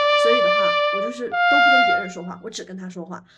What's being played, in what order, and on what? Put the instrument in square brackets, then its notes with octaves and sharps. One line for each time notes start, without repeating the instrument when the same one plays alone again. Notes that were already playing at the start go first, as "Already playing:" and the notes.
Already playing: [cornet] D5
F5